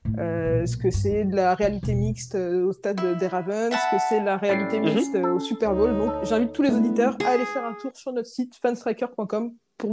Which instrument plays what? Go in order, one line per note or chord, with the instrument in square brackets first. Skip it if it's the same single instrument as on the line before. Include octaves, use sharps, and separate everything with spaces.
[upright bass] A2 D#4
B1 A#2
G2
E3 F4
C2 F4
E1 C#2
[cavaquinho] E4
E5 F#5 A5 B5
[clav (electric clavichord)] A2 G3 [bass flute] C#4 [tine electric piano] A6 C7
[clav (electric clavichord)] A4
[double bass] D2 D#4 [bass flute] C#5
[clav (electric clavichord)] A4
[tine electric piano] G#3 A3 D4 [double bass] B3 [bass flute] E4
[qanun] G#4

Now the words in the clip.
euh, ce que c'est de la réalité mixte euh, au stade de- des Ravens, ce que c'est la réalité Mhm. mixte au Super Bowl. Donc, j'invite tous les auditeurs à aller faire un tour sur notre site fanstriker.com pour